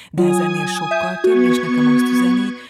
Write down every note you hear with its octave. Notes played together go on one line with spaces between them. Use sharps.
F#3 F4 G#5 D#6
E5 G6
B3 F#4 C#6 G#6